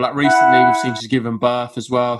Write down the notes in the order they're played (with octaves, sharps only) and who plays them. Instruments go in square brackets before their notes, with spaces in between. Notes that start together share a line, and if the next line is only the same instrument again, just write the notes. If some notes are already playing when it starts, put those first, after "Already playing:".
[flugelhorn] E4 [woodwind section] F#5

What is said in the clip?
Like recently, we've seen she's given birth as well.